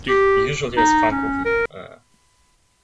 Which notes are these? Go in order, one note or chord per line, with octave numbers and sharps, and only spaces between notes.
G4
D#4
C#4
A#4